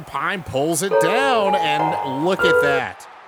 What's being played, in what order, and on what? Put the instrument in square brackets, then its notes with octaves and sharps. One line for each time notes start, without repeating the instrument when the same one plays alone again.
[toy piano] A4 C#5 A#5
G#5
D5 F#5 A#5
[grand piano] A4 B4 F6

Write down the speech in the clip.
Pyne pulls it down, and look at that.